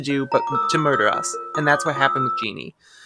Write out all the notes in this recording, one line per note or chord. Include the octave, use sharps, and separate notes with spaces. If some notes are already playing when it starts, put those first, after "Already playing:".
C#5
F4 A#5
D6
A#4 E6
D#6
F4
D#6
C#5 E6
F4
A#4
F4 D#6
D6
C#5
D#6
F4 E6
B4 E6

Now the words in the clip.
do but to murder us. And that's what happened with Jeannie.